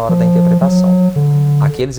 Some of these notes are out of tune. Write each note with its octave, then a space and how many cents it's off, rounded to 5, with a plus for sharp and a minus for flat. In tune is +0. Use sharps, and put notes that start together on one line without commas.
F3 +0
F#3 -25
D3 -20